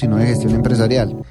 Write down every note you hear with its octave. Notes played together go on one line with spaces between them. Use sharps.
D3
B2
C#3
A2
B2
B2
A2
A2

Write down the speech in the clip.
sino de gestión empresarial.